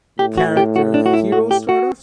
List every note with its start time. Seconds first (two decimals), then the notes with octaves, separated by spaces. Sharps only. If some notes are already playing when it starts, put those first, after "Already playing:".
0.19 A2 G4
0.38 F#4
0.57 G4
0.76 F#4
0.94 D4
1.06 F#4
1.13 E4
1.32 F#4
1.51 G4
1.69 F#4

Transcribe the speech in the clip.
character hero start off.